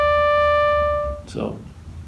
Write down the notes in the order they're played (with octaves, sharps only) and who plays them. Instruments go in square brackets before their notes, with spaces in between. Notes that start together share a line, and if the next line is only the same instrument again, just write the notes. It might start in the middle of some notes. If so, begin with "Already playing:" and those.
Already playing: [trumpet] D5